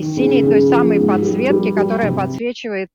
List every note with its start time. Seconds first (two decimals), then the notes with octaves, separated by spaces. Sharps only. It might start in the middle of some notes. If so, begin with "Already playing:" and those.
Already playing: D#3
0.17 C#3
0.43 C#3
0.70 F3
0.97 G#2
1.23 G3
1.50 G3
1.76 G3
2.03 C3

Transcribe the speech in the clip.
и синие той самой подсветки, которая подсвечивает